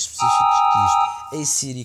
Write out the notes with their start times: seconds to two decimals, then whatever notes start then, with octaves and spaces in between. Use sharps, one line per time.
0.19 G5 G#5 A#5 D#6 E6